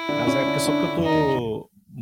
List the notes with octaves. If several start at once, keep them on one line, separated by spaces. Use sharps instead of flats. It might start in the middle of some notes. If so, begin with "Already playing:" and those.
Already playing: E4
D3 D4
C#4
D3 D4
D3 D4
D3 D4
D#4